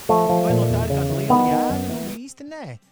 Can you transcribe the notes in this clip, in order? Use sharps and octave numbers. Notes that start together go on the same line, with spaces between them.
F3 A3
F3
A#2
E2
C#3
E3
D#3 B3
D#3
F#2
E3